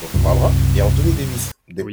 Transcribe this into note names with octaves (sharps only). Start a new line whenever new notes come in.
C2 F#2